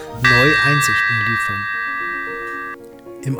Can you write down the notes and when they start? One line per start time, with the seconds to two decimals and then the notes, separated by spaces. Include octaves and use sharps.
0.24 D6 G6 G#6 A#6 B6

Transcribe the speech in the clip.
neue Einsichten liefern. Im